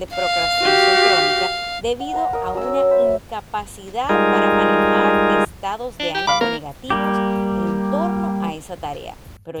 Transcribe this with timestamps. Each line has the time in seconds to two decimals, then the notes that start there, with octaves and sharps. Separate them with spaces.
0.15 F5
0.61 F#4 G4
2.00 F#5
2.13 B4 F5 A#5 C6
2.33 A#4 D#5
2.54 F#3 C#4 E6
2.91 C5 E5 B5
4.09 G3 G#3 D#4 F4 G#4 A#4
6.00 D4
6.15 G4
6.27 F5 B5 D6
6.41 A#3 A#4
6.90 G3 A#3 G4